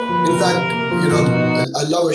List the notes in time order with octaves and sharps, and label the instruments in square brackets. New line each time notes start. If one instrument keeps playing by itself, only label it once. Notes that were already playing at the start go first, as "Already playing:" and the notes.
Already playing: [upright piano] A#3 [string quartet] B4
[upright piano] F3
[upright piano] C3 [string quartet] A#4
[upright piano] C3
A#3
F3
[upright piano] B2 [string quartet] F#4
[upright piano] D#4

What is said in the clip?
In fact, you know, I, I love her.